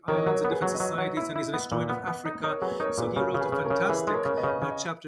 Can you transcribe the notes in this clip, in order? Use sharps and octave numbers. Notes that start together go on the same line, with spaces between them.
D#3 A#4 C#5
D#5
F#3 A#4 C#5
B3
G#4 B4
F#3
B4 D#5
F#3
F#3
E4
E4
B3
A#2
B3
B3
D#4
D#4 A#4 C#5
F#3 G#4 B4
D#4 A#4 C#5
A#2 G#4 B4
C#3 F#4 A#4
C#3
G#4 B4
C#3
A#4 C#5
C#3
E3 G#4 B4
G#3
A#4 C#5
C#3
B4 D#5
C#3
C#3 C#5
D#5